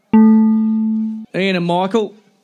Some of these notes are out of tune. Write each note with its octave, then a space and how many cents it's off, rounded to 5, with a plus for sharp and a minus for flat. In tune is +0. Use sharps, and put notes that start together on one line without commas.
A3 -5